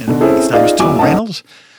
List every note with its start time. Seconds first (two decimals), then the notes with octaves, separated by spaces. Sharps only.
0.07 B2 D3
0.20 C4 C#4 E4 G#4 A4
0.52 D#4 F4 G#4 D5 F5
0.78 F#1 E2 F#3 E4 G#5 D6
0.99 D#1 C#4 D#4 F#5 A5